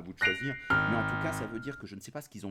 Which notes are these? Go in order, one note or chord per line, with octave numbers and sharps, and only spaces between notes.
F#6 A#6 C7 D7 F7
G#1 F6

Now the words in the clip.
vous de choisir. Mais en tout cas, ça veut dire que je ne sais pas ce qu'ils ont